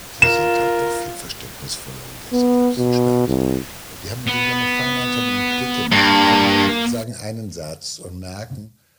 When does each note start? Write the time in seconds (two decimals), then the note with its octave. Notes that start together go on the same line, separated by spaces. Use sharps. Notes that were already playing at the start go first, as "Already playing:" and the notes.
0.22 F4 A#4 E7
2.32 B3
2.78 B2
3.28 C2
4.27 B3
5.92 G2 A#3